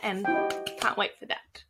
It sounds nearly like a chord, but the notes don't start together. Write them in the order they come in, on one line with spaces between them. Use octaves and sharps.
G5 E4 F#4 D#5 G4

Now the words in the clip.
and can't wait for that.